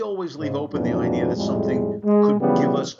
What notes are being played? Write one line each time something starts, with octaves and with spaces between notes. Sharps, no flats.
G#2 C#3
F2 G#2 B2 E3 F#3 D4
F2 A2 G3 G#3
G#3
C#3 E3 F3 G3 A3 B3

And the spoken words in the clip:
always leave open the idea that something could give us